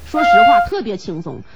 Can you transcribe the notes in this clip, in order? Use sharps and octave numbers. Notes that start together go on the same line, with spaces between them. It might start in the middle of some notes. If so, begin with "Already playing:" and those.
F5